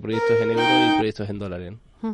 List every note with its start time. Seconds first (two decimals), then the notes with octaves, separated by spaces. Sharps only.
0.12 A#4
0.54 D#4 G5